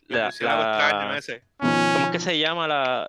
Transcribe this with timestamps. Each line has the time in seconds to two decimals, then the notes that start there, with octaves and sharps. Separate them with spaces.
0.14 G#6
1.62 B2 D#3 F3 C#4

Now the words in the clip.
La, la-. ¿Cómo es que se llama la.